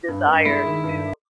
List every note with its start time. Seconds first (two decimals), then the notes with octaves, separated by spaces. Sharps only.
0.08 G2
0.27 G2
0.45 G#3 E4
0.65 D#3
0.84 G2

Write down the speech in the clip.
desire to